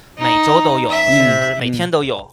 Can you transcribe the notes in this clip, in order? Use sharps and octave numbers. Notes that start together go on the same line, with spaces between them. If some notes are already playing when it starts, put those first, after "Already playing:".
D#4
E5